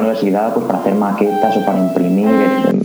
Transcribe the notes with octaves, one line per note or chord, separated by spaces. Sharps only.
F4
G5
E5
C4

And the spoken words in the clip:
universidad pues para hacer maquetas o para imprimir,